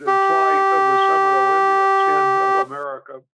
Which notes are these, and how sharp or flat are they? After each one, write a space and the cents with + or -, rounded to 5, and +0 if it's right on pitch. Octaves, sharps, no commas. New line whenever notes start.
G4 -10